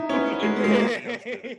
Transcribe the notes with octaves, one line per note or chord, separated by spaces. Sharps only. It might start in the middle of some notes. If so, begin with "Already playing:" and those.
Already playing: D#4 E4
C#4
B3
G#3
G#3
A#3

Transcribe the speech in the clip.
like, nobody else did it.